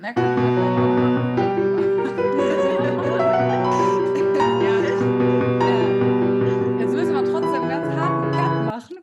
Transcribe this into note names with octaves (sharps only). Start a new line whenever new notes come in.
B2 F#4
B2
F#3
B2
B2
B2
G3 G4
G3
G3
G3 A#4
G3 B4
G3 C#5
F#3 C#5
B2
B2
C#5
F#3 E5
F#5
B2
G5
F#3
B5
G3 B5
G3
G3
A#2 A#5
G3
G3
B2
B2
B2
G3 A#5
G3
B2
G3
B2
B2
G3
G3
G3
E3 B5
E3
C#3
E3 C#6
C#3
B5
E3